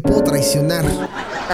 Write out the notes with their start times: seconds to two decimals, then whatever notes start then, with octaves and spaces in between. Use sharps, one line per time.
0.04 D2 C#3 G#3 C#4
0.16 D4
0.25 C#4
0.82 D3 F#3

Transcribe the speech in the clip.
puedo traicionar.